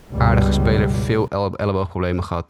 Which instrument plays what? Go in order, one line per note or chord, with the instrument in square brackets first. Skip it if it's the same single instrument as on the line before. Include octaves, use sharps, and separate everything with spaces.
[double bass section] C#2 G2 B2 G3